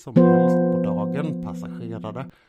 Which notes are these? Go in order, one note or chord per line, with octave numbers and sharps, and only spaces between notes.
F3 B3 C5